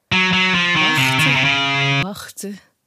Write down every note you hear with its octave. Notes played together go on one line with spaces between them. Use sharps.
F#3
F#3
F3
D#3
C3
D#3
C#3
C3
C#3